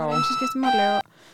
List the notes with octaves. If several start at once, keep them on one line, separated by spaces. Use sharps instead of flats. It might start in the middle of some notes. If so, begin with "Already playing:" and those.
E6
G5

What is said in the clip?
er einn sem skiptir máli og,